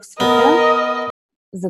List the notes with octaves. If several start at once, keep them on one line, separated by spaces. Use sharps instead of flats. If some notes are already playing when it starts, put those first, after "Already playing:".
B3 A#4 D#5